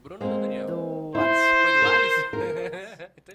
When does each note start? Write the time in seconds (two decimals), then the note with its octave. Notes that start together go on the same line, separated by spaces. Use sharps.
0.21 G#3 A#3 C4
1.15 E4 C5
1.82 A#4
2.33 A#4